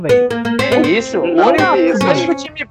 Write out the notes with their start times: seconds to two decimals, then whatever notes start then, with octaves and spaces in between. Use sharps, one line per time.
0.09 B3
0.31 A#3
0.45 A#3
0.59 C4
0.72 B3
0.84 C4
1.58 C4
2.01 C#4